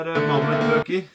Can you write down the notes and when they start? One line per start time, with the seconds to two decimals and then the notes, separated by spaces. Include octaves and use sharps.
0.15 D3 A3
0.33 D3 A3
0.42 A#3
0.52 A3
0.55 D#2
0.61 A#3